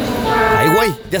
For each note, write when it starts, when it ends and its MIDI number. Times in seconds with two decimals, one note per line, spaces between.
0.25 0.92 69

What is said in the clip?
Ay, güey, ya